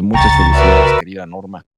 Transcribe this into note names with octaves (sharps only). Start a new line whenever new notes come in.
C#2 G5 A#5 C#6 A6
F#4 A#4 B4 D5 E5